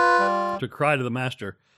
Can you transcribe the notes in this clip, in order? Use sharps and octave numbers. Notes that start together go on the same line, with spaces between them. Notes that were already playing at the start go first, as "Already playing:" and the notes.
Already playing: F4 B4
G3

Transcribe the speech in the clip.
to cry to the master,